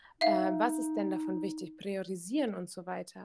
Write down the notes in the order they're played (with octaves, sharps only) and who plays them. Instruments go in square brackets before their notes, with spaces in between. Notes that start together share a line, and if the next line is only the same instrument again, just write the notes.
[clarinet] D#4 [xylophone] E5 F5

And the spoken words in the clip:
Äh, was ist denn davon wichtig, priorisieren und so weiter.